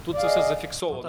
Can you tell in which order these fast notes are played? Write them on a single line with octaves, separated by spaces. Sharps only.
D5 F5 G#4 D#5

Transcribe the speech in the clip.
тут це все зафіксовано.